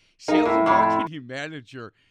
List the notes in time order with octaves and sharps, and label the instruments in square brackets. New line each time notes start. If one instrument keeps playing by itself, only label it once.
[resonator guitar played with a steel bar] D#4 [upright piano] A#4 F5
[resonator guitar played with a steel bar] A2 [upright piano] E4
[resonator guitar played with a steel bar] F2 A2